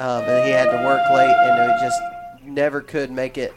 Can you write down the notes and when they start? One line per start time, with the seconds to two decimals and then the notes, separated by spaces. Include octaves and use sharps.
0.18 D#5
0.74 F5